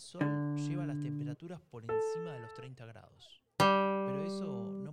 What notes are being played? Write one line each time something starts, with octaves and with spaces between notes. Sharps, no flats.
D3
A4
G3